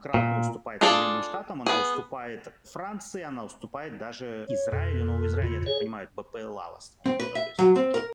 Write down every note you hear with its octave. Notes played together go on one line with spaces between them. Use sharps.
A#2
D4 F4 G#4 A4 D5
B3 G#4
C#5
F2 B2 A4
E2 C#3 F4
G#4 C#5
C4
B4
E5
F#3
C4
A#4